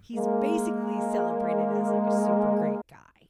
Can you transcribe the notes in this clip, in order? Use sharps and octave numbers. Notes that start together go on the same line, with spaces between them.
G#3 A#3